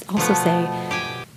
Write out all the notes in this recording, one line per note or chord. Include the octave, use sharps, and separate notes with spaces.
B2 F3 A3 B3
G4 G5 G#5